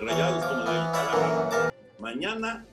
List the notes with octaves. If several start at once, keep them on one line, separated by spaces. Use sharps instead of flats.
E2 E3 C#5
F3 D6
E3 B3
E4 B4 C#5 D5 E5 F#5
F#2 A#2 D3 E3
E2 A#2 A#4 A5 D6